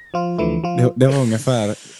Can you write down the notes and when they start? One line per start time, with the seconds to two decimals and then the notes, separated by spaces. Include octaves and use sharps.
0.14 F3 F4
0.38 D2 D3 E3 F3 A3 E4
0.64 F3 F4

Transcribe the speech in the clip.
Det, det, var ungefär,